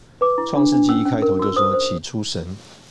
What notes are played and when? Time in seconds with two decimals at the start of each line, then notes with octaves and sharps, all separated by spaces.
0.21 B4 D6
0.38 E4
0.55 D4
0.72 D4
0.89 C#4 E6
1.05 C#4
1.22 A#4
1.39 F#4 E6
1.56 C5 D#6
1.73 C5